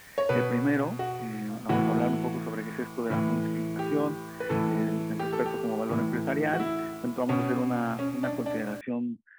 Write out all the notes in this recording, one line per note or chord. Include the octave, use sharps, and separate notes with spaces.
C#5
B2 B4
F#4
A2 E3 F#4
A2 E3
G4
B4
A2 E3 A4
G4
A4
G4
A2 E3
F#4
E4
B2 C#4
C#4
D4
D4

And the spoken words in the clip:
El primero, eh, vamos a hablar un poco sobre qué es esto de la no discriminación, eh, el respeto como valor empresarial. Entonces vamos a hacer una, una consideración